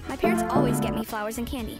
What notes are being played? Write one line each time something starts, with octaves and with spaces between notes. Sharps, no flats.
F3 A3 F4
D2 D3 G#3 B3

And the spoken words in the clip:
My parents always get me flowers and candy.